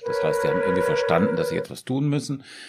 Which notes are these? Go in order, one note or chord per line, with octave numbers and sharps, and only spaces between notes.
A#4 B4 C#5